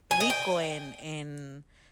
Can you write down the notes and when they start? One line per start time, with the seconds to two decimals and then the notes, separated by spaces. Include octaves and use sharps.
0.11 G#5
0.20 D#5
0.30 G5